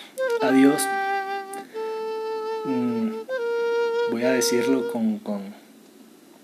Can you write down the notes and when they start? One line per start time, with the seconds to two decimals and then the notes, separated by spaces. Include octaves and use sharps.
0.17 C5
0.28 A#4
0.38 A4
0.50 G4
1.73 A4
3.27 C5
3.38 A#4
4.20 A#4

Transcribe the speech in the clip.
a Dios mm, voy a decirlo con,